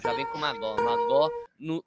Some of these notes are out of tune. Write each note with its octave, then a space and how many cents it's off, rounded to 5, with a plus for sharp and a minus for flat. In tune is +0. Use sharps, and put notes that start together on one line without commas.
A#4 -20
A#4 +25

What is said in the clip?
Já vem com o Magó. Magó no